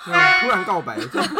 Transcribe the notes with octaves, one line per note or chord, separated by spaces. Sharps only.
F4
F#4